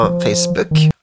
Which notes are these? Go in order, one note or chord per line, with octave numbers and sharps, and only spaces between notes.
F3
D#3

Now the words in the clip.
Facebook,